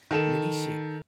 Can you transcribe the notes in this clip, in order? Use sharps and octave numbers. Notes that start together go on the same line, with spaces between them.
D#3 A4 E7